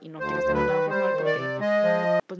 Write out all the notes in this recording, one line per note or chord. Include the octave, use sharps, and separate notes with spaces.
D2 C5
D2
B4
D#3
G3 C5
D#3
D5
C3
G#3 D#5
F3